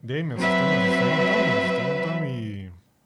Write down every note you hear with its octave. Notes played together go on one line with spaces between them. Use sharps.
F#3 C4 B4 E5